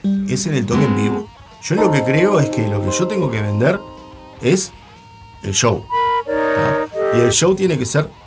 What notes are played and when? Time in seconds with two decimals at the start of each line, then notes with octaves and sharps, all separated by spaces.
0.04 G3
0.72 G#3 B3 C4
1.77 C4 D#4 A4 C5
2.52 G4
2.87 C5
5.90 A#4 B5
6.25 D#4 A#4 C#5 D5
6.94 G4 A4 D#5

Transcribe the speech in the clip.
es en el toque en vivo. Yo en lo que creo es que lo que yo tengo que vender es el show. ¿tá? Y el show tiene que ser